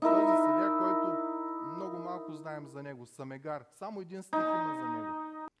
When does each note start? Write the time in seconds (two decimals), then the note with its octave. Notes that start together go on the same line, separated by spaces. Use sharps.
0.02 D#4 E4 A#4 E5
4.33 D#4